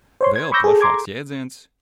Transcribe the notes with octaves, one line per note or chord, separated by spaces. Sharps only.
C5 C#5 C6
G#6
B5 C#6 D6 E6 G6 A#6
G#4 A4
A#5 C6 D6 G#6